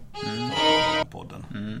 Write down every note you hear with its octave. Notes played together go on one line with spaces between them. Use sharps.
G#4
D#4 A#4 B5